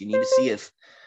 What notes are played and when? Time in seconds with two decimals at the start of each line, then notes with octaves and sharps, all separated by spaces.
0.13 C5
0.32 C5